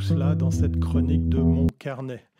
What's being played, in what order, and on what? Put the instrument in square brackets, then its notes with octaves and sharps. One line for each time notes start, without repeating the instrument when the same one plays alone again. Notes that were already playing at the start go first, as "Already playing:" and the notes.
Already playing: [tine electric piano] G2
E3
E2
E2
E2